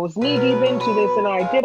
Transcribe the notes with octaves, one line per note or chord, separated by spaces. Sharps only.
B2 F#3 B3 B4
A#4
B4
C#5
B4
A#2 G#3 C#4 F4